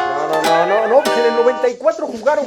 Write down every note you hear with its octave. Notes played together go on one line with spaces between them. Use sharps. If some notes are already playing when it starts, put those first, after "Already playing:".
Already playing: F4 G#4 C#5 F#5
A5
G4 B4 D#5 G#5
D#4 G4 B4 D5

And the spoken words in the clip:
No, no, no, no, no, pues en el 94 jugaron.